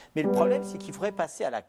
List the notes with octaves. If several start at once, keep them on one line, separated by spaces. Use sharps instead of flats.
G3 B3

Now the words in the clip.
Mais le problème, c'est qu'il faudrait passer à l'acte.